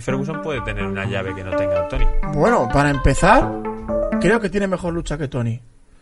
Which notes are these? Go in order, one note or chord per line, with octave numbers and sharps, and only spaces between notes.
G3
D4
D4
G3
A#2
D4
D4 D5
A4
A4
G3
C5 F#5
D4
C5
C5
G5
A2 F#5
A3
A2 D5
D#5
A3 D5